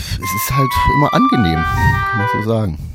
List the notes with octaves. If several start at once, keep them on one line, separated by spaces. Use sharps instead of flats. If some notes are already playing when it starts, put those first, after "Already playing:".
C6
C#6
B5
D6
F#5
G4
A#5
G4
B4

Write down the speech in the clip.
es ist halt immer angenehm, kann man so sagen.